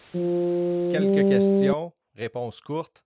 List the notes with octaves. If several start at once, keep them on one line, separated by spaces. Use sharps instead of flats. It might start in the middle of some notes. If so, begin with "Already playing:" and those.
F3
G3